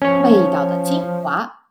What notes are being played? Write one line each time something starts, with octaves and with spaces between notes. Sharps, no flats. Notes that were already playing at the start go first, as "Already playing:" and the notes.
F3 C#4 C#5